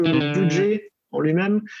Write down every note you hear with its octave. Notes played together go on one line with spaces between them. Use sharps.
E3
C3
D3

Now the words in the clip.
le budget en lui-même